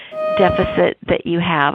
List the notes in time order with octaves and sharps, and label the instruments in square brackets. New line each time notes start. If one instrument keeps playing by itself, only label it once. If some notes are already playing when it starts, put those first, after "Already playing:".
[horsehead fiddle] D#5